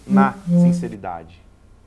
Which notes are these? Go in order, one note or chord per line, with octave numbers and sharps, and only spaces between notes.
G3
F3